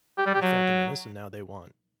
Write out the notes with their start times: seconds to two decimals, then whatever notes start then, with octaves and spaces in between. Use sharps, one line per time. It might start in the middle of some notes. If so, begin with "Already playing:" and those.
0.18 G4
0.26 G3
0.34 G4
0.42 F#3